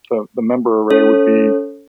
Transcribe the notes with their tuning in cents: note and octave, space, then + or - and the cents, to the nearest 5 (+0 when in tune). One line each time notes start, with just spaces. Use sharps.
C#4 +25 A4 +0 C#5 -25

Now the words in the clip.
The, the member array would be